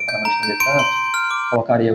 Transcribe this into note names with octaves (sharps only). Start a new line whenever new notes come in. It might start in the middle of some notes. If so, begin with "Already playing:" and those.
Already playing: D7
G6
A#5
G6
C6 D7
C6
C6
F6
D6